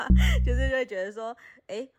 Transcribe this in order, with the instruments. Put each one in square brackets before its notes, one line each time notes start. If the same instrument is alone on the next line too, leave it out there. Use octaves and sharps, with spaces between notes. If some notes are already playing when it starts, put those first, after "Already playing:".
[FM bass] B1